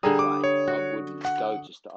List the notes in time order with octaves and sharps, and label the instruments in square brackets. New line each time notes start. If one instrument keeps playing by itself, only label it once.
[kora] D3 G3 [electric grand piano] G#4 A#5 D#6
[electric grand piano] D6
C#5
[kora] F#4
[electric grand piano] F#5